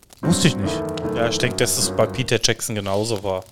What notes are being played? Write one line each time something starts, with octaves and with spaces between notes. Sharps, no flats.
G2 F#3 C4
F#1 E2 D#3 A3 E4
F#1 E2 D#3 A3 E4
G1 F#2 F#3
G1 F#2 F#3